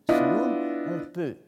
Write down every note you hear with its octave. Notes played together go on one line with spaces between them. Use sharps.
B3 D4 E4 F4 D#5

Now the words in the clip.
suum, on peut